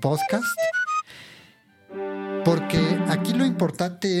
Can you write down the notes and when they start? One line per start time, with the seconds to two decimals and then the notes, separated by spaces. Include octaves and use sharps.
0.17 G5
0.29 C5
0.41 F6
0.57 E5
0.73 F#6
0.86 D#6
1.92 G3 D4
2.76 F3 F#3 G#3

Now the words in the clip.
podcast. Porque aquí lo importante